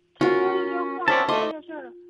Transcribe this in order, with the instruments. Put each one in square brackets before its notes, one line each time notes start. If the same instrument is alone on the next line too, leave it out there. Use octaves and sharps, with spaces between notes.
[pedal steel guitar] C#4 [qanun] F4 F#4 A#4
[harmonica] C4 C#4 [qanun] A4 [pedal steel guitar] D5 E5 A5
[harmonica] A3 [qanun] D#5 [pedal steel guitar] F5 C6 D6